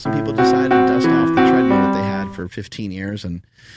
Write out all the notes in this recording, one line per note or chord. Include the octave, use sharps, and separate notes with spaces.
A2
C4 F#4
C4 F#4
E3
C4 F#4
G3